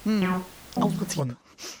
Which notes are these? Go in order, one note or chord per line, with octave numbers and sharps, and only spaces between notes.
F#3
E3 G3 B3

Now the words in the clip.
Hm. Aus Prinzip. Und,